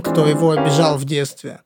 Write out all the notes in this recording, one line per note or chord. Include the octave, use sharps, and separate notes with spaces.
E3 G#3 C4 D4 F4
C#4 E4 G4 A#4 B4 F5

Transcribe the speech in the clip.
кто его обижал в детстве.